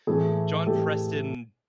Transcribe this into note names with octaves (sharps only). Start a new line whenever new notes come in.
A2 E3 A3 G#4
A2 E3 A3 G4 A4